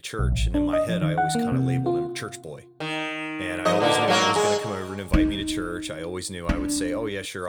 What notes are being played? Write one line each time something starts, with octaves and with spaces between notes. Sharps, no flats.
B1
A1
D4
D#5
F3
D#3
F#5
A#3
C3
F4
D#3
F2 D#5
B2 D3 A#3
F#3 A#3 A#4
G#3
D#4
D4